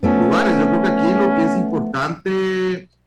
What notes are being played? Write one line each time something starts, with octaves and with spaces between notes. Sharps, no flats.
F3 A3 B3 C#4